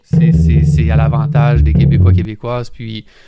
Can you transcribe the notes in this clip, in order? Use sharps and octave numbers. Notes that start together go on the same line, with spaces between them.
D3 E3
D#2
D3
D#2
D3
D3
D3
D2
C#3 F3
F#2